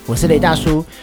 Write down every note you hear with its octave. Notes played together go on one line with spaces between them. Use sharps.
G1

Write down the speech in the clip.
我是雷大叔。